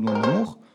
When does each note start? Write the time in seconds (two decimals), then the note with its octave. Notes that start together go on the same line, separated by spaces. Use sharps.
0.07 C5
0.15 A#4
0.23 C5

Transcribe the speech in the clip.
מאוד נמוך.